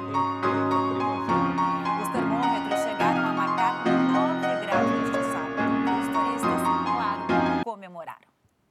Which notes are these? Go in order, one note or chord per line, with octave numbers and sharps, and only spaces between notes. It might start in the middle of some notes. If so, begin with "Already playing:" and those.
Already playing: G#2 F#3 C#4 C6 D#6
A#5 C#6
G#2 F#3 C#4 C6 D#6
A#5 C#6
G#5 C6
F2 C#3 F3 A#5 C#6
A#5 C#6
G#5 C6
F2 C#3 F3
F#5 A#5
D#5 F#5
C3 F3 C4 D#4 F5 G#5
F6
D#6
C#6
C6
F#5 A#5
C3 F3 C4 D#4 D#5 F#5
D#5 F#5
D#5 F#5
C2 A#2 G#3 C#4 C#5 F5
C#5
C2 A#2 G#3 C#4
F#5 A#5
A#5 C#6
F#2 F3 C4 D#4 C6 D#6
A#5 C#6
G#5 C6
F#2 F3 C4 D#4 F5 G#5
G#5